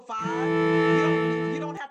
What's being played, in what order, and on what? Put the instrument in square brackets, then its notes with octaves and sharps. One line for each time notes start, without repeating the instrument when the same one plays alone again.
[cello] E3 A4